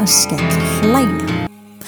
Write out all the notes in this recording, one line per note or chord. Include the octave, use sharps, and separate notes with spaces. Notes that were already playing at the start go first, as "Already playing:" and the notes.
Already playing: F2 C3 F3 B3 D4
G3
F2 C3 E3 G#3
G#3
C#4
D#4
A#2 F3